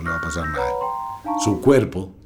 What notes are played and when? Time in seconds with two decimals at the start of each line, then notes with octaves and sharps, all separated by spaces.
0.06 C#6 F6 F#6 A#6
0.41 E6 G6 A#6
0.56 B4 C#5 F#5 A#5 B5
0.81 G5 A#5 C6
1.24 D4 D#4 F5 A5 A#5 C#6
1.52 F#4